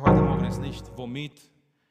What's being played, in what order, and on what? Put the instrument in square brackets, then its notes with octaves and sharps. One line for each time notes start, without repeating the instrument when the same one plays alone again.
[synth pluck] A#1 G#2 B2 D#3 F#3